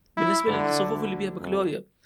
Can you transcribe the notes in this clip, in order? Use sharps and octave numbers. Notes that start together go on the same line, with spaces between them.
E4
D3
D2
F2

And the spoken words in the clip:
بالنسبة حلو. للصفوف اللي بيها بكالوريا